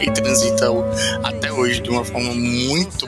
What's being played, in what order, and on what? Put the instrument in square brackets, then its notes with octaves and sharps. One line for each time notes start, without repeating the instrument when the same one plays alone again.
[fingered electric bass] G#2 A3 [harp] C#5